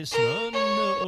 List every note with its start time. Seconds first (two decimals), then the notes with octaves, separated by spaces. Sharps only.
0.11 A#4
0.53 C#5